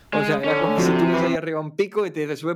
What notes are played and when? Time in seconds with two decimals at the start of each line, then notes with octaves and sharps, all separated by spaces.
0.13 G#3
0.44 D3 C#4
0.77 C3 F3 F4 F#4
1.12 E3